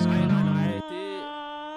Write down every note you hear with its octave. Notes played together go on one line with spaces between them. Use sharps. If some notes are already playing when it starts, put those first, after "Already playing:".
Already playing: G2 F3 A3
D3
D3 G3
G2